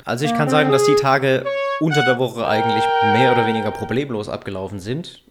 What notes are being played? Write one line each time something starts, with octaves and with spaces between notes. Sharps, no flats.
A#3
C4
G#4
C#5
F#5
A#4 G5